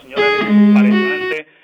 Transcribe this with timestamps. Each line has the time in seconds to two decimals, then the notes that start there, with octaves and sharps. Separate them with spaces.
0.16 G#4
0.45 G#3
0.92 F#4